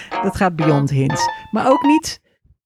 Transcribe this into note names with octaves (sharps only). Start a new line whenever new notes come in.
D#3 F#3 A#3
C3 F3 A3
C3 F3 A3 A5
A#5
A5
D#3 G3 A#3
B5
A#5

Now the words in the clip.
Dat gaat beyond hints. Maar ook niet,